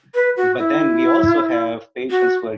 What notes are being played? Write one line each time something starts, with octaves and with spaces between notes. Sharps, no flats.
B4
F#4
E4
F#4